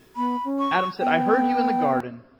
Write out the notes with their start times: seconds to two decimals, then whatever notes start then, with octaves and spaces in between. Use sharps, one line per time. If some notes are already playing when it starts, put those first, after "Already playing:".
0.16 B3 B5
0.44 C#4
0.59 C#6
1.00 B3 G5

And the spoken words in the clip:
Adam said, I heard you in the garden,